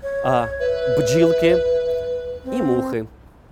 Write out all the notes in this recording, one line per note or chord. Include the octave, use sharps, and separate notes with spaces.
C#5
B4 E5
C4